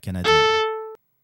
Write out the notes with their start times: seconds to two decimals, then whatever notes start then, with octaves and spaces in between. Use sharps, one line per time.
0.25 A4